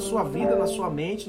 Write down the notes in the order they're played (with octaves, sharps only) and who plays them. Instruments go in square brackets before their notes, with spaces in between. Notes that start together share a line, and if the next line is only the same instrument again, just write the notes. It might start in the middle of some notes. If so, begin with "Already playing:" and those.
Already playing: [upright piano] G3
A#3
[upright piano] A3 [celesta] G4 D5 F5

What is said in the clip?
sua vida, na sua mente,